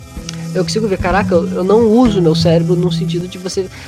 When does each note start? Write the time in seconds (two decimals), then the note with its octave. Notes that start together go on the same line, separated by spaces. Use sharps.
0.17 E3
1.00 G#3
1.10 F#3
2.05 E3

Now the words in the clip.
eu consigo ver, caraca, eu não uso meu cérebro no sentido de você